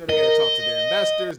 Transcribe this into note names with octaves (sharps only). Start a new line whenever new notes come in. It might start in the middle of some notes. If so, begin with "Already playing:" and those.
A#4 D#5